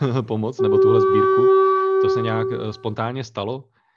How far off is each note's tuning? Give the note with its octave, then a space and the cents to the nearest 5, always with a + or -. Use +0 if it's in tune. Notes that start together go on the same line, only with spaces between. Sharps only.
G4 -40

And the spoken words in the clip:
pomoc nebo tuhle sbírku. To se nějak e, spontánně stalo